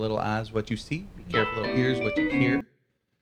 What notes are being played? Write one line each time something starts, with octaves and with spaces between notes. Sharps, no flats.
A4 B4 D#5 F#5 A5 B5
A2 A3 B3 G4 D5
D5
D#4 B4
C#2 B3 C#4 C5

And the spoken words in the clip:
little eyes, what you see. Be Mhm. careful, little ears, what you hear.